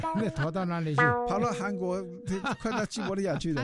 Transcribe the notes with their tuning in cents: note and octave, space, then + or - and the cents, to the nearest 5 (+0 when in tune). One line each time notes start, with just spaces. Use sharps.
E4 -40
B3 -35